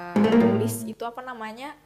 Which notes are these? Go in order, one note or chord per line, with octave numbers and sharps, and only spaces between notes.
G#2
A3
A#3
A2